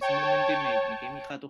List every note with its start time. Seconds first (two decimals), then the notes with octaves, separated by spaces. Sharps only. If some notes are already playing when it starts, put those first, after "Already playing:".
0.01 C#5 G5 A5